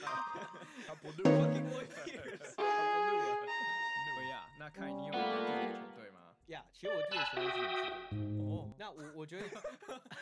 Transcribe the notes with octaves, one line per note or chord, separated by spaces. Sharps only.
A#5 C6 D6 D#6 G6
D#3 A#3 C4 D#4 B4 C#5
G#4
A#5
G3 C#4
A3 A#3 F4 B4 F#5
D5
G#5 A5 B5 E6 F#6
F#4 E5 G5 D#6
G#2